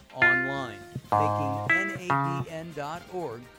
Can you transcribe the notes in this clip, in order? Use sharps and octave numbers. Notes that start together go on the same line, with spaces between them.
F4
G#2
E4
C#3